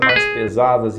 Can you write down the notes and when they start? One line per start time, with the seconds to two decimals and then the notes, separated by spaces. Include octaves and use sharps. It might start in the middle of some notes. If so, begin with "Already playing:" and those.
0.02 C4
0.09 B4
0.16 G#4